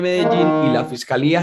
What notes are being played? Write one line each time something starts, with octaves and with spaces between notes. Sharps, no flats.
G#3
A#3
F#3
D#3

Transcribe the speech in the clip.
Medellín y la Fiscalía